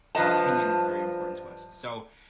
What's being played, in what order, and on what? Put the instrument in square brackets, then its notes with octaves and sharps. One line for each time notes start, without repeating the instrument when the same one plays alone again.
[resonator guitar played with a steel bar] G2 F3 B4 D#5 A5